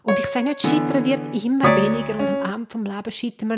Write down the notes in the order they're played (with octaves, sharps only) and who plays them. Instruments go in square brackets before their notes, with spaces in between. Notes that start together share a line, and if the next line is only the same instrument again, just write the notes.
[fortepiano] C#5
[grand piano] D3 E3 B3
[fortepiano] D2 C#5 D5 [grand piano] A#5 D#6 B6
[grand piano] C#4